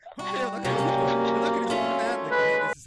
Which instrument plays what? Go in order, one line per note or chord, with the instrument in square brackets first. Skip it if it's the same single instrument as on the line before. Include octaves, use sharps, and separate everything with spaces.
[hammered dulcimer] G3 [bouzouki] F#4
[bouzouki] C3 C#4 [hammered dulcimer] F#3 G3 F#4 [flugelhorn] A#3
[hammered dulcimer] A#2 F#3 C4
[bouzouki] A3 C#4 [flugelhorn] F4 [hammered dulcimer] G#4 A4
[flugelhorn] G#3 [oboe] B4